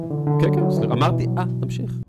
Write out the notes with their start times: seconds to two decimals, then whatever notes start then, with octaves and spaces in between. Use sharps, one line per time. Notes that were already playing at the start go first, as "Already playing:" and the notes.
Already playing: E3
0.10 D3
0.27 D3
0.45 F#3
0.55 G3
0.61 F#3
0.77 E3
0.93 B2
1.10 E3
1.27 F#3